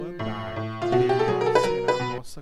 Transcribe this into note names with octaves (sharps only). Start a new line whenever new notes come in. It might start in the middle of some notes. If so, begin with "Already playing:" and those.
Already playing: F3
A2
A2
F4
B2 F#4
G4
A4
F#3 G#4
A#4
A4
B4
F#3 A#4
B4
B2